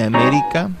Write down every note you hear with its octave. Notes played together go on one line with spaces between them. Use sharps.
G3 C4 D#4 G#4 C#5 A#5
G#5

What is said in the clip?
América